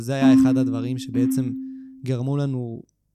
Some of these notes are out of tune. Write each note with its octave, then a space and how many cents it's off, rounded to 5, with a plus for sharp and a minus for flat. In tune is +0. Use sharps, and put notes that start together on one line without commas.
C4 +25
C4 +15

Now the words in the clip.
זה היה אחד הדברים שבעצם גרמו לנו